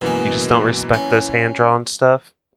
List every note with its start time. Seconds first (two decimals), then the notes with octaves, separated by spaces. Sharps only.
0.01 F#2 B2 E3 G#3 A#3
0.93 C#4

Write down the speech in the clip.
you just don't respect this hand-drawn stuff?